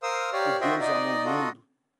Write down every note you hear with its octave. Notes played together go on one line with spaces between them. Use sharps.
A#4 C5 F5 D#6 E6
G4 C#5 D5 F5
F4 F#4 C5 D#5 E5 G5
D#4 D5 D#5
F4 F#4 A4 D#5